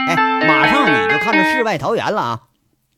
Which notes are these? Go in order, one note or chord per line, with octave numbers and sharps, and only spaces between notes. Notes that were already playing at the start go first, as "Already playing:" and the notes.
Already playing: C4
A4 A5
D#4
A3 G#5
A3
G#4
D#4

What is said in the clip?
哎，马上你就看着世外桃源了啊！”